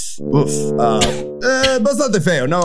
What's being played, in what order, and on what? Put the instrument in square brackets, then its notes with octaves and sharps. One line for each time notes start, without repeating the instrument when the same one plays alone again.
[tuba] D2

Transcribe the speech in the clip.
uf, ah, eh, bastante feo, ¿no?